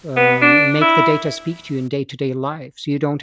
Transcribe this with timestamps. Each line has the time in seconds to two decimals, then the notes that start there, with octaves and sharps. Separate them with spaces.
0.16 B3
0.41 D4
0.81 E4